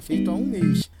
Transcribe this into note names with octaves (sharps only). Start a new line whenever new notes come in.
G3 B3 D#4
C3 F3 G#3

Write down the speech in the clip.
feito há um mês,